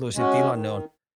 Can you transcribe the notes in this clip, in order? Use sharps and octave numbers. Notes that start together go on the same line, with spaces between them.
G#3 C#4 F#4
D#3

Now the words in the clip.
Louisin tilanne on